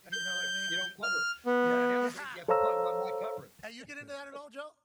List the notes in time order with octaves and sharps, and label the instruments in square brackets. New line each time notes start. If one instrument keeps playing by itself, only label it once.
[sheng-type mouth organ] G6
F6
B3
[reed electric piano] A4 C5 C#5 F5 A#5 E6